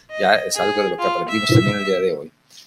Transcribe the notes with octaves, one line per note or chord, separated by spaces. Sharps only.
D#5
G#4
F4
E5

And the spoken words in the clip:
ya es algo de lo que aprendimos también el día de hoy.